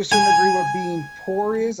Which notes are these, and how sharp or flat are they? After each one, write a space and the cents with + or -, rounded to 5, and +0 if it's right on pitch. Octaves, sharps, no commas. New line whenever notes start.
G#5 +0